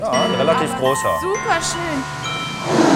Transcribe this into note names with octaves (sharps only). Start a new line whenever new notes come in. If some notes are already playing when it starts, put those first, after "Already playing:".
A#2 F#3 A#3 B5 B6 F#7
A5 C6 A#6
D2 C7
B5
E6 D7 G7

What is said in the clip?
ja ein relativ Aber großer. Super schön.